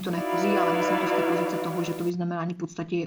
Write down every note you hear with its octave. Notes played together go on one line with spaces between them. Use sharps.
D#4 E4 F#4 B4 D5 F5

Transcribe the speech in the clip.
to nehrozí, ale myslím to z té pozice toho, že to vyznamenání v podstatě je